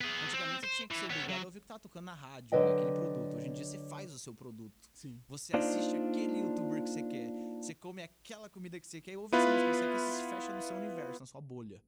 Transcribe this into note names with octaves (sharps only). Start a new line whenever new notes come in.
B3 G#4
C4
C5
E3
B3 C#5
F#3
D3 F#3 B4 D#5 G5
A#3 D4 D#4 F4 C5 D5
B3 E4 F4 B4